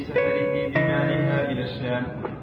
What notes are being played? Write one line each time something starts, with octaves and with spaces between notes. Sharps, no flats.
B4 C#5
C#3 E3 D#5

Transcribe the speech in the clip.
سفره بمالها إلى الشام.